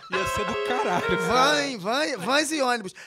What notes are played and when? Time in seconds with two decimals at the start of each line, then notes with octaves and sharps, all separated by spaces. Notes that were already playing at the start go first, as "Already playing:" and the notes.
0.13 C5 C#5 E5
0.54 G#4
1.01 A#4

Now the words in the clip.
Ia ser do caralho, cara. Van, van, vans e ônibus.